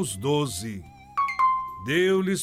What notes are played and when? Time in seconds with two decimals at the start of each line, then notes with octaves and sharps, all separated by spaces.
1.17 C#6
1.28 C7
1.39 C6